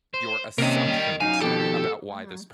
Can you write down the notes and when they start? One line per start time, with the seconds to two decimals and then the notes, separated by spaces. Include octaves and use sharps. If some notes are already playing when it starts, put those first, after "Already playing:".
0.14 C5
0.58 C3 A#3 C#4 A#4 D#5
0.86 G3
1.20 F#2 D#4 F5 G#5
1.41 F2 B2 D#3 G4 A4